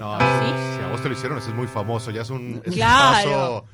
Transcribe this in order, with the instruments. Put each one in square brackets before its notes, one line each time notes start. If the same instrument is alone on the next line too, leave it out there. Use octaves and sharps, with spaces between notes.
[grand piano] C3 B4 G#5 D#7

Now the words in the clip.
no, ¿A es un- sí? si a vos te lo hicieron, eso es muy famoso. Ya es un, es un Claro.